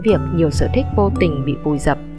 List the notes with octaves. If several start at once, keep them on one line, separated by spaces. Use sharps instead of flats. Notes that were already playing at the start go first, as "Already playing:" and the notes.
F2 D3 C4
F2 C3
F2 C3 D4
A#3
C4
C3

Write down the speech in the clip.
việc nhiều sở thích vô tình bị vùi dập,